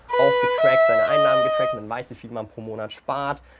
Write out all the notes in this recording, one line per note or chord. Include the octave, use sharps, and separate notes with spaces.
B4
E5
D#5